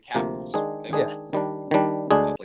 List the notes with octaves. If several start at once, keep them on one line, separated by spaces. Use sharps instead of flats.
D2 C3 F3 A#3
D#3 G#3 D4 G#4
D#3 G#3 D4 G#4
D#3 G3 D4
D#3 G3 D4
D2 D3 G#3 D4 G#4